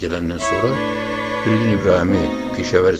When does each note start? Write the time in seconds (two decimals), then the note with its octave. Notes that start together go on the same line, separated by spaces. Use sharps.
0.39 E4 C#5 E5
0.69 A2 D4 B4 C#5
1.71 F1 D#2
2.09 B2 A3 B3 C4 D#4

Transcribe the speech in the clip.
gələndən sonra Firidun İbrahimi Pişəvər